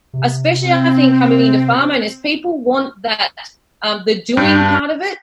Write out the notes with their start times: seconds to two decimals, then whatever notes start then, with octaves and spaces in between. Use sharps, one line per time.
0.13 C3
0.60 C4
4.37 G2 G5
4.55 D4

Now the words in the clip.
especially I think coming into farm owners, people want that um, the doing part of it.